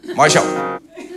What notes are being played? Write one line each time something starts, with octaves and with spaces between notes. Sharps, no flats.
D#3 F#3 C4 D#4
D#3
C#3